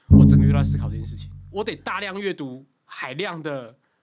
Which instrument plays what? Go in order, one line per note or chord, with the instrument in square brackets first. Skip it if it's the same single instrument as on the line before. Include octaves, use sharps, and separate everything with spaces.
[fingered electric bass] F#1 D3 G#3 C#4